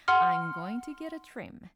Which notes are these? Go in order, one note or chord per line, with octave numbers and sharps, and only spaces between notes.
F#5 C6 F6